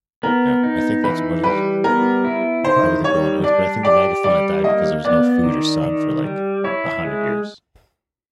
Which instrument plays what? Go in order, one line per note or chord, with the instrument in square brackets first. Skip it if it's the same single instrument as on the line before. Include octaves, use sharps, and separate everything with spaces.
[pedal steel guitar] B3 [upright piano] A#4
[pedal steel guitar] D#4
[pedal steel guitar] E3 [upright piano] B4
[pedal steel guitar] G3 [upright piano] B4
[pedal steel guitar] B3 [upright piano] A#4
[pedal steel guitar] E4
[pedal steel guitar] D#3 [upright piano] C5
[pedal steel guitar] G3 [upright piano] C#5
[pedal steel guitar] D4 [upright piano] D5
[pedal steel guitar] G4 [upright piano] D5
[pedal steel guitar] G3 [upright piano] D5
[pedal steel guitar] A#3 [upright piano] D#5
[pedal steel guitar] B3 [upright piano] D5
[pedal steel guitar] D#3
D#3
G3
[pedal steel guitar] E4 [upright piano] C#5
[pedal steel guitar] G#3